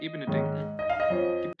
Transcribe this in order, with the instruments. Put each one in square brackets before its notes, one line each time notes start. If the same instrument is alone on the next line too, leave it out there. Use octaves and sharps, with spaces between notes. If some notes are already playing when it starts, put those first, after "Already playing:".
Already playing: [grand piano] D#5
G#2 D#3 G#3 C#4
D#5
F5
D#5
F2 F3 C#4